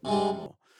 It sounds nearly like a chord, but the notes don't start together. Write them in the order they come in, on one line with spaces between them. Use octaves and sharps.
C3 G#3 G3